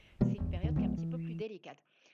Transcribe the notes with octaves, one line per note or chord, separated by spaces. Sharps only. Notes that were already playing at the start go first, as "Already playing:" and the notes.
B2 E3 G3 A#3
G1 E2
D#2 D3 D#3
C2 F3 G#3 B3
E3